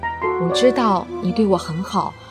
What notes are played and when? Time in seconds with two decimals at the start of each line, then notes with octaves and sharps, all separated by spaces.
0.03 A#5
0.22 F#4 A4 C6
0.50 C#5 D5
1.08 F4
1.27 A#3